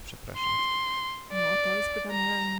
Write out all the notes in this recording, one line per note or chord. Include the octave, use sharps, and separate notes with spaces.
C6
D5
A#5